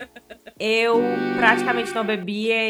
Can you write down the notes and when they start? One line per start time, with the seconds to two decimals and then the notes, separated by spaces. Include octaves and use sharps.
0.93 G1 F#4 G4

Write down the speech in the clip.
eu praticamente não bebia.